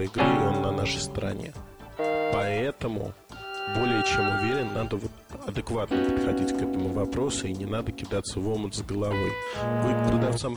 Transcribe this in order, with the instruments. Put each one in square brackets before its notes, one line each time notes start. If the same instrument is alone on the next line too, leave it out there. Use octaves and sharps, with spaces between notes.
[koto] C#3 F#3 G3 C#4 A4 F5
[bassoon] D#3 [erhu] F5
[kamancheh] G4 F6
[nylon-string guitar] A#3 B3 C#4 D#4 F#4 G4
[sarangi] B4
[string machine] A#2 [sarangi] G#3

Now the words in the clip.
игры, и он на нашей стороне. Поэтому более чем уверен, надо вот адекватно подходить к этому вопросу и не надо кидаться в омут с головой. Вы к продавцам